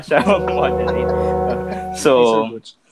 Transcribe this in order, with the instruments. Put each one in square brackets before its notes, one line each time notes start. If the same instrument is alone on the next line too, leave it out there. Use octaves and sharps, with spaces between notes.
[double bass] D#2 [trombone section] F#3 [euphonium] B4 [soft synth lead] F#5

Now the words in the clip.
Siya mag-moderate. Uh, so,